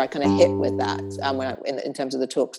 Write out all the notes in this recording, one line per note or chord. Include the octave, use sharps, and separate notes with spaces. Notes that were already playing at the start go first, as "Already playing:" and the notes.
G2